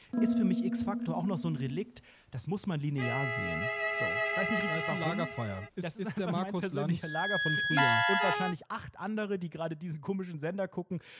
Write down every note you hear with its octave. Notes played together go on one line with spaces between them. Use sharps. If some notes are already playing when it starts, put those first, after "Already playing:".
A#3 B3
G#4 E5
G#6
F5 A5 B5
G#4